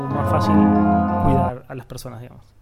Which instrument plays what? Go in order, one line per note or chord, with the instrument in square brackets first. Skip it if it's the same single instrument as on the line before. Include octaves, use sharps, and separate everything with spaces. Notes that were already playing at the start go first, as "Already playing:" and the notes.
Already playing: [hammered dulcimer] B3
[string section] F#2 A2 [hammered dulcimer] G#3
[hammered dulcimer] F3
[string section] F2 G#2 [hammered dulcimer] G#3
[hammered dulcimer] G#3
[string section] F2 [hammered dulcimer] F4
[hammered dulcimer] B3
[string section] F#2 [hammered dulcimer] F3
[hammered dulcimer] F3